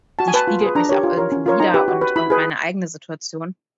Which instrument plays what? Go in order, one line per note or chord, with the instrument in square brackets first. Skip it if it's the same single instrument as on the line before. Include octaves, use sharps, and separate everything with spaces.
[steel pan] F#4 A5
G#5
B4 A5
F4
G#4 B4
D4 A#5
G4 A#4 C#5
F4
A#4 C#5
C#4
F4 A#4 C#5
D#4 A#5
G4 B4
F#4
B4
E4 B5
G#4 B4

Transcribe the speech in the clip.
die spiegelt mich auch irgendwie wieder und, und meine eigene Situation.